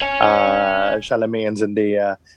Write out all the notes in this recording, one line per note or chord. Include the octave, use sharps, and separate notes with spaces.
C#5 G#5